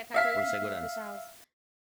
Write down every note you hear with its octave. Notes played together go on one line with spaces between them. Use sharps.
E5 F5 B6